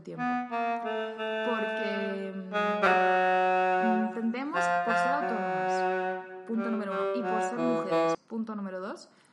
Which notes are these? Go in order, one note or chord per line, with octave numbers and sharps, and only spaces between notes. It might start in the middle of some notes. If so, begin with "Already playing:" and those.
B3
A#3
A3
A3
G#3
G3
F#3
F3
F3
F#3
G3
G3
F#3
E3
E3